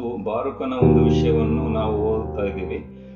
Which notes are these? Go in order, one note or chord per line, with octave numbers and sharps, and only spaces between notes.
D#2 B2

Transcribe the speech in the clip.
ಬಾರುಕನ ಒಂದು ವಿಷಯವನ್ನು ನಾವು ಓದುತ್ತಾ ಇದ್ದೀವಿ.